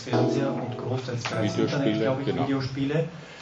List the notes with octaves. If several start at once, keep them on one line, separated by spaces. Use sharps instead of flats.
A#3 B3 D#4 E4 F#4 G#4
F3 E5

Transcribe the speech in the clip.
Fernseher und großteils bereits Internet, glaube ich, genau. Videospiele.